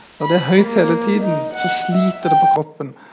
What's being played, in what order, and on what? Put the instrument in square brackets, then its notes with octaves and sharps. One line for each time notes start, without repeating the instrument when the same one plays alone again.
[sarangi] B5
A#3
D#4
F#5
E5
G5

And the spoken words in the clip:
når det er høyt hele tiden, så sliter det på kroppen.